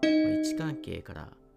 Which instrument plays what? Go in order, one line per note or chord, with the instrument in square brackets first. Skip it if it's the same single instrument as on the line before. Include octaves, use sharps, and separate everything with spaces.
[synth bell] D#4 D#5